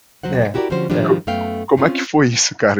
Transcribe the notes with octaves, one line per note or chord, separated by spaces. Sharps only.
D#2 D#3 F#3 F#4 C5 F#5
E4 F#4 G4 A4 A#4 D5
D3 F3 G3 C#4 F#4 C5
G#2 D#3 F3 G3 G#3 D4
F#2 A3 B3 F5 G5
C4 C#4 F4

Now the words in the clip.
É, é. Como é que foi isso, cara?